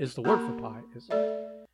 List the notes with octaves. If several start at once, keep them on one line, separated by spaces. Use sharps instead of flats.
A#3 G4 A#4 A#5 B5 C#6
A3 A4 D5 E5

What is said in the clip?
is the word for pie, isn't it?